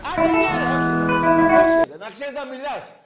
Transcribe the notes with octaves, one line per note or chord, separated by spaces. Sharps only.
E4
A4
E3 G#3 B3
B4
E4
E4
F#4
E4